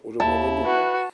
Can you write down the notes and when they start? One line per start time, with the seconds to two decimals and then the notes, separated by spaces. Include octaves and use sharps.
0.20 D#2 E4 A5
0.65 F#4 B4